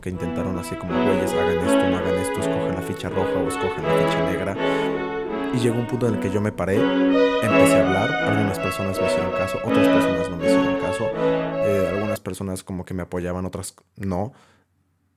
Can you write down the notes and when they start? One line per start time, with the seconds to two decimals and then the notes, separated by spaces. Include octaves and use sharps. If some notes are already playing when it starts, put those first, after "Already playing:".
0.16 E3 B3 E4
0.54 E4
0.90 F#3 B3 E4 G#4
1.26 G#4 B4
1.63 E3 A3 C#4
2.00 G#4 B4
2.37 E3 A3 C#4
2.73 F#4 A4
3.09 D#3 G#3 C#4 G#4 B4
3.46 F#4 A4
3.82 E3 G#3 C#4 E4 G#4
4.55 E3 G#3 C#4 F#4 A4
4.92 F#4 A4
5.28 F#3 A3 C#4 E4 G#4
5.65 D#4 F#4
6.02 F#3 B3 E4
6.75 F#3 C#4 G#4 B4
7.12 B4 D#5
7.48 E3 G#3 C#4 C#5 E5
7.85 D#5 F#5
8.22 E3 A3 C#4
8.58 C#5 E5
8.94 D#3 F#3 B3 C#5 E5
9.31 C#5 E5
9.67 E3 A3 C#4 B4 D#5
10.41 F#3 A3 C#4 A4 C#5
10.78 A4 C#5
11.14 E3 A3 C#4 B4 D#5
11.50 C#5 E5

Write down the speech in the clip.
que intentaron así como, güeyes, hagan esto, no hagan esto, escojan la ficha roja o escojan la ficha negra. Y llegó un punto en el que yo me paré, empecé a hablar, algunas personas me hicieron caso, otras personas no me hicieron caso, eh, algunas personas como que me apoyaban, otras no.